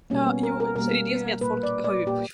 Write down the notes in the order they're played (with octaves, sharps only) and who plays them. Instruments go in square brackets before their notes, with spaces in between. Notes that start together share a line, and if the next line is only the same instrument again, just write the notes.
[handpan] B2 G3 A#3 C#4
B3
A#4
A#4
B2 G3 A#3 A#4
A#2 A#3 B4
D5
D5
A#2 A#3 G4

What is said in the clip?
Ja, jo i och för sig. det är det som är att folk har ju